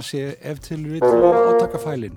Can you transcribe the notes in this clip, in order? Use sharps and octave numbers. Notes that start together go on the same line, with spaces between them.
B2
A#2
F3
A#3